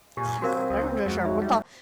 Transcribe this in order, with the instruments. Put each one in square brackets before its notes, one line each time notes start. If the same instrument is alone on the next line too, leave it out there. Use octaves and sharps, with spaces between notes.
[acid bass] A#2 [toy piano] G4 [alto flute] G#5
[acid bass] F#3 [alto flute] C4 [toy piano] F#4 A#4 F5
[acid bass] C#2 [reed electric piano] D#6
[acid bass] F2 [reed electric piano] G#3 F#4
[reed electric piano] G#3 D#4 C#5 [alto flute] F#4 [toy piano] E5
[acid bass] G3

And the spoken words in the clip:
嗨，和尚这事儿不是到，